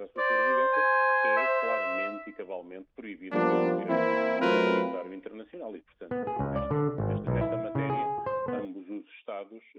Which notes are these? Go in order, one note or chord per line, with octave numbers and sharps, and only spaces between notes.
C5 D5
G#5
E5
F3 G3 A#3 B3 D4
E3 A#3 C4 E4
F#3 A3 C4 F4 A#4 B4
B3
G#4
C#2
D5
D3
G#1
B1
E4
C#3
G#4
C5
B3